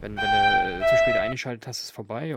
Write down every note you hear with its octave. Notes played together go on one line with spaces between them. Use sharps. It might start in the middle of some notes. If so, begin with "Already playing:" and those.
G5
E5